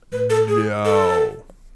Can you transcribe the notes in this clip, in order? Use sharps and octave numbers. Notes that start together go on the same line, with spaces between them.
B4
A4
G#4
A4